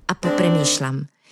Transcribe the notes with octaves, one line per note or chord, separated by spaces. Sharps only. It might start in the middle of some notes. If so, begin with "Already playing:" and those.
G#3 C4 D4
F#2
D#3